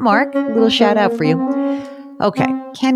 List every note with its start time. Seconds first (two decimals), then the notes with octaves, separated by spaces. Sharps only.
0.12 C#4
0.35 C#4
0.57 C4
0.79 A#3
1.02 A#3
1.24 C4
1.37 C4
1.47 C#4
2.37 C4